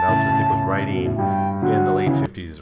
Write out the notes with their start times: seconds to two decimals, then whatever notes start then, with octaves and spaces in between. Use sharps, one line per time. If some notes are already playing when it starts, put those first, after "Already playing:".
Already playing: A5
0.08 A2 C#3
0.30 A2 C#3
0.91 B2
1.05 A2
1.18 G2 G5
1.62 D3 F#3 F#5
2.06 C#3 E3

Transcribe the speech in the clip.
novels that Dick was writing in the late 50s,